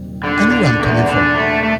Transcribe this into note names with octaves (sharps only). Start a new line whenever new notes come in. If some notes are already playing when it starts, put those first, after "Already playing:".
D3
D3
E2
D3
A3
A3